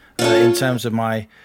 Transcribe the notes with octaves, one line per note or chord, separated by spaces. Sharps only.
C#4 F4 A4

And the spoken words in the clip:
uh, in terms of my